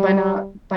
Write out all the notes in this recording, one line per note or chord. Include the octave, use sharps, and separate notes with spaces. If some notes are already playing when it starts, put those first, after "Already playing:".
Already playing: G3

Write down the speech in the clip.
bei einer, bei